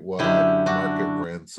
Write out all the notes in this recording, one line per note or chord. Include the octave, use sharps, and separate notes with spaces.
F#2 D3 E4 G4
D4 F#4